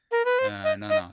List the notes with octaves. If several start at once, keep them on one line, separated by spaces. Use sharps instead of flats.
A#4
B4
C5
D#5
D#5